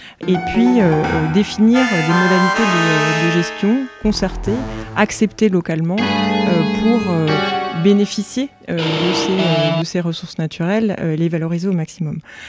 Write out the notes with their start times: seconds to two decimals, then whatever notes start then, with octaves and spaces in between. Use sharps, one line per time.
0.23 F3
0.35 F#5
0.54 F#3
0.66 A5
0.79 D2
0.92 G5
1.04 E2
1.74 B3 F5 A5
2.09 G3 C6
2.55 A3 D#4 G#4
4.04 E1
4.46 A2
6.00 G2 A3 G#4 B4
7.29 G3 C#4 F#4
8.79 D4 E4 A#4 B4
9.39 E3 E5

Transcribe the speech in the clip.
Et puis définir des modalités de, de, gestion concertées, acceptées localement pour bénéficier de, ces, de ces ressources naturelles, les valoriser au maximum.